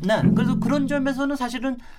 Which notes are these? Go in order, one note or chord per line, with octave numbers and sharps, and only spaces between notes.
C3 F3 G3 A3